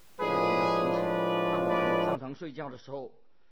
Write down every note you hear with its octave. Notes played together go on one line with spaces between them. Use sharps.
A2 F3 G#3 D4 G#4 B4
B4 D5
B4 D5